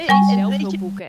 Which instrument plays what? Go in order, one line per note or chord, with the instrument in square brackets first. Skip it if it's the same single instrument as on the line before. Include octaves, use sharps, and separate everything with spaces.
[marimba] G3 G#5 C#6